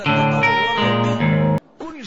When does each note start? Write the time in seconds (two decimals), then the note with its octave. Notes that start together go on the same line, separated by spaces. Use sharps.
0.06 A2 D3
0.43 A#4
0.78 A#2 G#3
1.20 D#2 G#2